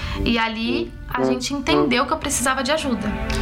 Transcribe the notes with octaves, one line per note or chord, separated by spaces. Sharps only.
G2
A#2
C3
D3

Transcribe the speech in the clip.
E ali a gente entendeu que eu precisava de ajuda.